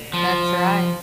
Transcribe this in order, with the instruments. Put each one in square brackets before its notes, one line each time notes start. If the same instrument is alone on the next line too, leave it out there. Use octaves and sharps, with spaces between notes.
[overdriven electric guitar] F3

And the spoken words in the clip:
That's right.